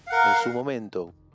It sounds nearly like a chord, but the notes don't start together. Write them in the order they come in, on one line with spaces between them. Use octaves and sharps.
F5 F#5 A#4